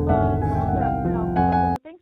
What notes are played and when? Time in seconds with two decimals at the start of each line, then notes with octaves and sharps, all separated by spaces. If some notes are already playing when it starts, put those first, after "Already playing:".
Already playing: E1 D3
0.09 G#1 E5 F#5
0.41 D#3 G#5
0.55 G5
0.68 C2 F#5
0.81 F5 G5
1.05 F3
1.36 F2 F#5 G#5
1.52 F#5 G#5